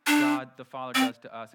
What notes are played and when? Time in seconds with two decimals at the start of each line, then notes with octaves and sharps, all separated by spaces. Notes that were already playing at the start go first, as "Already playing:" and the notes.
0.07 D4
0.95 C4